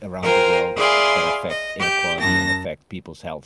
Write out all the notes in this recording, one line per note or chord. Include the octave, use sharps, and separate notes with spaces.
F4 A#4 C5 G5 G#5
E4 G#4 D5 F5 G#5 C6
D#5
G4 G6
F#2 A5 A#6